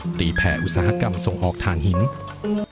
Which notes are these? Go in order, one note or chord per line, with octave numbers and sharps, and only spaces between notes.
F2
G#6
E2
F3
C#5
G1
G#3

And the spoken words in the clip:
ตีแผ่อุตสาหกรรมส่งออกถ่านหิน